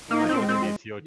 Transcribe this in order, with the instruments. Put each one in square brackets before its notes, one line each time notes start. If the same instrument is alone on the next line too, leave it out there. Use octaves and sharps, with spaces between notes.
[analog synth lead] A#3 [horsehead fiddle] D#4
[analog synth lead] C4
[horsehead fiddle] G#3
[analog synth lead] C4